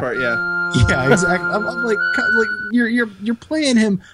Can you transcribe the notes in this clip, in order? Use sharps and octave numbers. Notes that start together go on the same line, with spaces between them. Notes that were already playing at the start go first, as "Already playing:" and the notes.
F3 F6
F#6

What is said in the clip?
part. Yeah. Yeah, exactly. I'm, I'm like, like you're you're you're playing him.